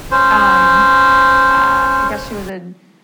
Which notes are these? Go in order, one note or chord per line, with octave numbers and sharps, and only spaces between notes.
C#4 C5